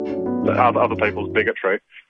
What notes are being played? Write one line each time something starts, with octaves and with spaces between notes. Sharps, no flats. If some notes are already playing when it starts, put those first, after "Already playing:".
Already playing: A3 D4 F#4
C#4
F#3
B3
G#2 C#4
E3
F#2
E3